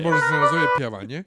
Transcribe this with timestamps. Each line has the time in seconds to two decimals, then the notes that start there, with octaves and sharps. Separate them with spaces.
0.12 B4
0.21 A#4
0.31 B4
0.42 D5
0.55 B4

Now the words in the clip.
može se nazove pjevanje.